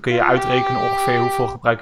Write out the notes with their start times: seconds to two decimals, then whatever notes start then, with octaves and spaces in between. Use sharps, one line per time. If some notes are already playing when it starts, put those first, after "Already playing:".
0.09 F4
0.36 G4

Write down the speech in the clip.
kun je uitrekenen ongeveer hoeveel gebruik